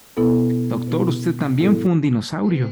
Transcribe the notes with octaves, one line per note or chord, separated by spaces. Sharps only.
B2 B3 E4 A4
B2 B3 E4 A4
G#2 F3 B3 E4 A4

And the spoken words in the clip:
Doctor, usted también fue un dinosaurio.